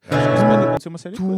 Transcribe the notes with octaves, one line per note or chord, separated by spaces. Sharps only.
B2 D3 F#3 C#4 E4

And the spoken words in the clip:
acho que isso Tu- pode acontecer uma série de coisas.